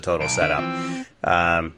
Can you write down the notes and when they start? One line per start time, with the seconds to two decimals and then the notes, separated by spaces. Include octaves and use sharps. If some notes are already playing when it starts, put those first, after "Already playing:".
0.20 B1 D7
0.42 D3 E5
0.58 E3 F3 C4 E6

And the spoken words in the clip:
total setup. Um,